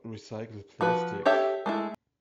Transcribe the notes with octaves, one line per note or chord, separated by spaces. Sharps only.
F3 F#4 B4
G4 A4 C#5 E5
G#3 A3 E4